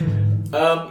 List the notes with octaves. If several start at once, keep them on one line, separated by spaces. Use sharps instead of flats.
G#2 D3 E3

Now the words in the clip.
um.